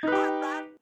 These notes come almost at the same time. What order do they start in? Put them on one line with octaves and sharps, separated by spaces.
D#4 B4 G4